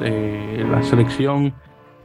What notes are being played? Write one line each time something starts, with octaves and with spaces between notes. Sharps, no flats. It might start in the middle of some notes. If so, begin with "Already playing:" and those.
Already playing: E2 C#3 G#3 C#4
E2 C#3 G#3 C#4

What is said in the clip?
Eh, la selección